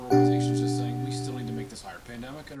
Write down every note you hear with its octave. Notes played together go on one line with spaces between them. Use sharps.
B2 D4 G4 F#5